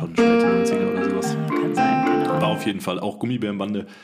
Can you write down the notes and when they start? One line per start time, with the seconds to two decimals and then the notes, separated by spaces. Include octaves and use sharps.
0.18 G3 A#3
0.44 C4 G4
0.71 G3
0.97 C4 G4
1.24 A3
1.50 D4 F4 A4
1.77 A3 C4
2.03 D4 F4 A4
2.30 D#3